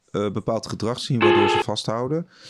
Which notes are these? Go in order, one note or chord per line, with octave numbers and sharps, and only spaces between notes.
F4 G#4 A4